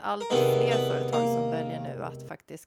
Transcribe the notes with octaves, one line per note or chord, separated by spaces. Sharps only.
A#4
E2 C3 D#3 G#3 B3 B4
B3 B4
A#3 A#4